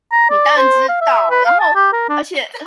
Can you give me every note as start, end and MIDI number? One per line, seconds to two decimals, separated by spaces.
0.12 0.30 82
0.30 0.55 74
0.57 0.87 72
0.89 0.97 77
1.01 1.29 76
1.30 1.43 71
1.45 1.56 77
1.60 1.73 81
1.75 1.87 67
1.92 2.07 70
2.09 2.19 62